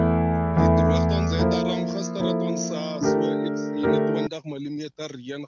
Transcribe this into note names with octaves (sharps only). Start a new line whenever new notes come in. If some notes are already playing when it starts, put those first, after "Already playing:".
Already playing: E2 E3 A3 E4
E2 E3 A3 E4
F3 A#3 E4 A4
F3 A#3 E4 A4
D3 A3 D4 G4 A#4
D3 A3 D4 G4 A#4